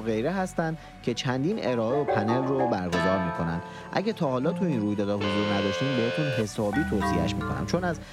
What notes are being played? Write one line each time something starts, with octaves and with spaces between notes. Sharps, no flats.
B5
D#4 A4 D#5 F5
F#4 G4 C#5 D5 F#5 G5
D4 F4 A5 C#6 D#6
D#5 C6
D4 E4 D5 F#5 G#5
F3 A3 E4 A4
F3
A4 C5
D#2 G3 F#6
A2 G3 D#4 G4 F5 B5
A4 C6 D6 F6